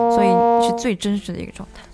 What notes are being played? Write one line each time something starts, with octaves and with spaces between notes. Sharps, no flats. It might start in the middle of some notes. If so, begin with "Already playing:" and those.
Already playing: A#3